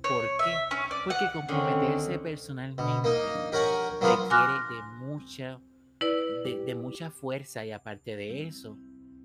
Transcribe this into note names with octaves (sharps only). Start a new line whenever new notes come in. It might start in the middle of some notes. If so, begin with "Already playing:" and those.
C#5
E5
C#4
D5
F#5
D3 D#3 C4 C#4
B2
A#3 D#4
G4 A#4 C#5 F#5 G#5
F#3 A#3 B3 F4 A#4
G#5 C6 D6 F6 F#6 A#6
E4 B4 D5